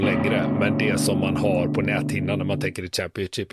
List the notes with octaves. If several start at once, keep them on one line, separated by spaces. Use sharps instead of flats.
D2 B2 C#4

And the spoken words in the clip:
längre, men det som man har på näthinnan när man tänker i Championship.